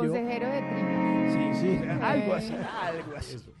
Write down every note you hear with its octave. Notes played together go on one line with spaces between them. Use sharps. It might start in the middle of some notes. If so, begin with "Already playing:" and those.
C#3 F#3 A3 C4 D#4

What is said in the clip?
Consejero de tripas. Sí, Sí. algo así, algo así.